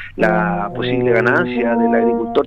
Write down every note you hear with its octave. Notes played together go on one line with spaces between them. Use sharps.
F3
B2
A#3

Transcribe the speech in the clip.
la posible ganancia del agricultor.